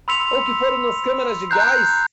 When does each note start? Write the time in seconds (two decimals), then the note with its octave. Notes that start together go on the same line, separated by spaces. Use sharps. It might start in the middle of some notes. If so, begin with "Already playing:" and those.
0.08 B5 C6 E6 B6 C#7 F7
1.50 A#5 F#6 G6 C7